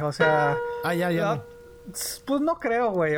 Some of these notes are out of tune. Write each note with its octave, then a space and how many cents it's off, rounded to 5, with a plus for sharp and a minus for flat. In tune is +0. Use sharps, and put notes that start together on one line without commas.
A#4 +40